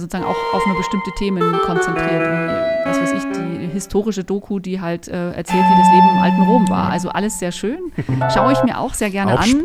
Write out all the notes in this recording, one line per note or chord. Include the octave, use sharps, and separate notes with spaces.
A#4 C6
A4
G4
F#4
E3
E3
E5
C#4
G3
F#3 A5
C3
E5 F#5 A5
C5
G#5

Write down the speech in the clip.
sozusagen auch auf nur bestimmte Themen konzentriert, wie, was weiß ich, die historische Doku, die halt äh, erzählt, wie das Leben im alten Rom war. Also alles sehr schön. Schaue ich mir auch sehr gerne auch, an.